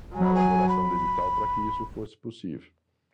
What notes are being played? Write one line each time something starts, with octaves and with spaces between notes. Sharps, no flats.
F#3 G#5
B5
G#5
B5